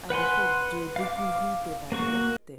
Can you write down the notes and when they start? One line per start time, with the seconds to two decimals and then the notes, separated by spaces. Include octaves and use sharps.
0.10 B4 F#5 G#5 C6
0.96 F5 D6
1.92 A#3 F#4 C#6